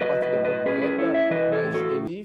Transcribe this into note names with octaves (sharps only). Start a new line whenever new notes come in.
F#3 B4 D#5
B4 D#5
A2
B4 D#5
C#4 G#4 B4
G#4 B4
E4 A4 C#5
C#5 E5
E3 B4 D#5
A4 C#5
A2
F#4 A4